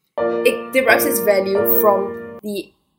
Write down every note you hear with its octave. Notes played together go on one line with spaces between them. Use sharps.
A#3 F4 A#4 D5
A#3 F4 A#4 D5
A#3 F4 A#4 D5